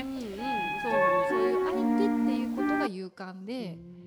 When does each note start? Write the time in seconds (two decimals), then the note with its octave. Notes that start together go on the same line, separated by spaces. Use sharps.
0.40 G#5
0.89 C#5 A5
1.27 C#4 F#4
1.73 A#3 D4
2.56 D4 G4